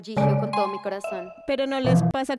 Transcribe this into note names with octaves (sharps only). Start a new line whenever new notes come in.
C#3 G#3 D5
G#5 C6 D#7
E5
B2 E3 F3